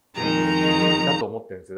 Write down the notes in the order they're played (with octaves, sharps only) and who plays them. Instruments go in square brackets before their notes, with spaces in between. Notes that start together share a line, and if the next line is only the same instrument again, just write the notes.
[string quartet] F2 D#3 G#3 A#5